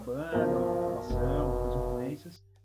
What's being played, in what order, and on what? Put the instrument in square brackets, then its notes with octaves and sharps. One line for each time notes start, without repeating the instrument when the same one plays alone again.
[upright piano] B1 A#4 [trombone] F3
[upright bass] F1 D4 [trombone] B2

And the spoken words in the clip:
banda, outra formação, outras influências,